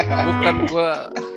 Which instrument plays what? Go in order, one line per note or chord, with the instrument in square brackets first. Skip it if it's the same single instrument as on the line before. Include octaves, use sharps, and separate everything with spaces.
[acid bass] G#2
[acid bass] G2 [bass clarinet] B3
[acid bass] G2